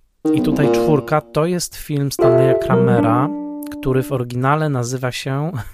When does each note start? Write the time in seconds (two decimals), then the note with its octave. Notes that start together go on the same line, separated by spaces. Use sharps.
0.25 D#3
0.37 B1
0.51 C2
0.63 A#2
2.19 F4 G4 A4 E5
2.71 F#3 G3 A#4
2.98 D4